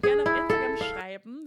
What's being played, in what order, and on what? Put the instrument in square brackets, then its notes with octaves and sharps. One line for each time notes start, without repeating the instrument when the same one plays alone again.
[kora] G#4
E4
A4
F5